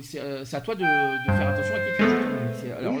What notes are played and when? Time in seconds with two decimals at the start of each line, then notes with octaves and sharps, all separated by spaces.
0.82 G5
1.28 G2 C5
1.99 G#3 A3 B3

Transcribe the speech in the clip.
c'est, euh, c'est à toi de, de faire attention à qui tu ajoutes en ami. Alors Oui.